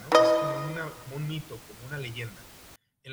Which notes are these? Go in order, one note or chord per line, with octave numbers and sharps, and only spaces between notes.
E3 D#5